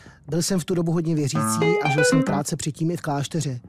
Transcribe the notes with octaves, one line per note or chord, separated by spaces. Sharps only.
A2
G#4
G5
B4
C4
G2